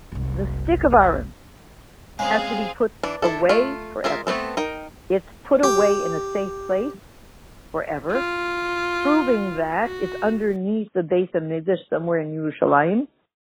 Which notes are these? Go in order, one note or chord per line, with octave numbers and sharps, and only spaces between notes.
F#1 C2
C#3 G#3 C4 G#4 F5
E3 D4
D4 E4 A4
A3 F4
G#3 F4 A#4 E5
A3 B3 C4 A4
D#4 A#4 G5
G4
F4
F#4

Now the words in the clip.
The stick of Aaron has to be put away forever. It's put away in a safe place forever, proving that it's underneath the Beis Hamikdash somewhere in Yerushalayim,